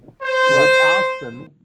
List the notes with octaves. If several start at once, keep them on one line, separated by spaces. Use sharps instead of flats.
C5